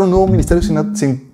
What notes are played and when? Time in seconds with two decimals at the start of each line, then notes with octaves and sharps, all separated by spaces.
0.16 D3
0.27 A2
0.39 D3
0.50 F3
0.61 G#3